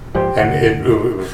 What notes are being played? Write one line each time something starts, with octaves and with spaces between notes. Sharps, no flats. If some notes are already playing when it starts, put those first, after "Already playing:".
A#1 G#2 F3 G4 C5 G5
G1 D2 F#5